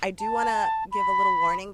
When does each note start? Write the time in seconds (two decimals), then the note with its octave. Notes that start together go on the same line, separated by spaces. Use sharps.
0.20 A5
0.92 B5